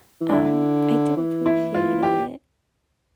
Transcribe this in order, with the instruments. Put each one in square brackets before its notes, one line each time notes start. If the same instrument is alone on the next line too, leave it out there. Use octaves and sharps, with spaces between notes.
[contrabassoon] E3
[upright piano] D4
[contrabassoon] D3 [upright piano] E4
[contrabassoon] E3
[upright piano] E4
F4
[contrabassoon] E3 [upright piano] G4